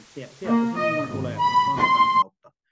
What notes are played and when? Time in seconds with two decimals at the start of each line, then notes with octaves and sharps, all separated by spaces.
0.45 A#3
0.77 D#5
1.07 G#1
1.39 B5
1.78 C6